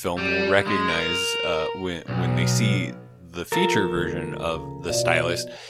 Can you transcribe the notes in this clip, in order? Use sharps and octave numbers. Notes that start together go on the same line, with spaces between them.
G3
G#3
A#4
B1
F3 F4 A4 A#4
D2
C#3
B2 F3 D5 D#5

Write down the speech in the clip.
film will recognize uh, when when they see the feature version of the stylist